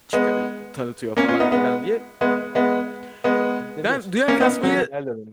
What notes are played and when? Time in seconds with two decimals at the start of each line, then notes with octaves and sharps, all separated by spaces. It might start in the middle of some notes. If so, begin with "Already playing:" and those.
0.13 G#3 B3
1.17 A#3 C#4
1.28 C#4 F4
1.40 B3 D#4
1.51 G#3 B3
2.21 G#3 B3
2.55 G#3 B3
3.24 G#3 B3
4.28 A#3 C#4
4.40 B3 D#4
4.63 F#3